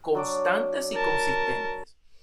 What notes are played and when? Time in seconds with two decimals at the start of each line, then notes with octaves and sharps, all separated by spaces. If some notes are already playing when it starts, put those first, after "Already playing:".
0.15 F#3 D4 D6
0.95 A#4 A5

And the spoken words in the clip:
constantes y consistentes.